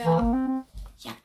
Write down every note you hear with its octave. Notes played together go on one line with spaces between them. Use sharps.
E3
A#3
C4
C4